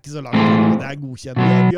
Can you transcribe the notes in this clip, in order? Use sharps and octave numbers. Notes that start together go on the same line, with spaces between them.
A2 E3 G#3 C4
B2 F#3 B3